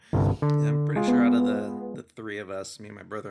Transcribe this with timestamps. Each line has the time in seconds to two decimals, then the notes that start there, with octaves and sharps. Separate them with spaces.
0.13 G1 C2 G2
0.42 D3
0.96 G#3 F4
1.07 B3